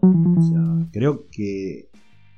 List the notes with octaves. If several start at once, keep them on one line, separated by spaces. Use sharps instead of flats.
F#3
E3
F3
E3